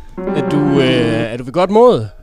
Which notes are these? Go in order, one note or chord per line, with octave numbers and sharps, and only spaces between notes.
F#3
G3
F#3
F3
F3
E3
D#3
D3